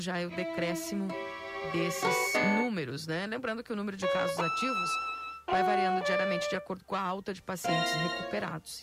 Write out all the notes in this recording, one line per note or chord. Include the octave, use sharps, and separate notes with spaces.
E4
E4 G4 C#5
F#4 A#4 B4 C#7
G#3 B3 D4
C#5
E6
F#4
D5
A#3 C4 E4 F4 C6 F6 A#6
C#5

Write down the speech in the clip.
já é o decréscimo desses números, né? Lembrando que o número de casos ativos vai variando diariamente de acordo com a alta de pacientes recuperados.